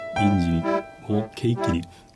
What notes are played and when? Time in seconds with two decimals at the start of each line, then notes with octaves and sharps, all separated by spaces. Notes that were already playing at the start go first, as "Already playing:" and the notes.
Already playing: E5
0.16 A2 G5
0.62 G3 E4
1.09 A2
1.55 G3 E4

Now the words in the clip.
インジンを契機に